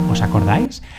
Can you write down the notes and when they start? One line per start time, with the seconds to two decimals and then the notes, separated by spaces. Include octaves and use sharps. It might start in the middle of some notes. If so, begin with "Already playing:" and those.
Already playing: D#2 D#3 F3 A#3
0.11 D#2
0.35 D#3 A#3